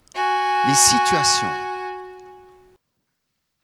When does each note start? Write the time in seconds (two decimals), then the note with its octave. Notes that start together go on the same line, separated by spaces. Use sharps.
0.15 F#4 G#5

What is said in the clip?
les situations,